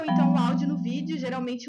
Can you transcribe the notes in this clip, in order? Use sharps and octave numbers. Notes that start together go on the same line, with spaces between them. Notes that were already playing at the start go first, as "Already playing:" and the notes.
F3 G3 B3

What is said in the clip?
ou então um áudio no vídeo, geralmente